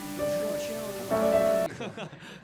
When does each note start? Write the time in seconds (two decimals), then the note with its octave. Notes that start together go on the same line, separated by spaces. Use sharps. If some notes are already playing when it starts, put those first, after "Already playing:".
Already playing: G3 D4
0.19 D5
1.10 F#3 A3 C#4 F#4 A4 E5
1.21 D5
1.33 E5